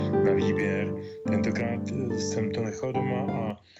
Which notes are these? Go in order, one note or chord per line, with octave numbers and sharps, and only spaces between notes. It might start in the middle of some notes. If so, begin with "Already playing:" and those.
Already playing: G2 D3 F3 A3
G4
A4
G2 D3 A3 C4
A4
G2 D3 G3 G5
F5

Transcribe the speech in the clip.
na výběr. Tentokrát jsem to nechal doma a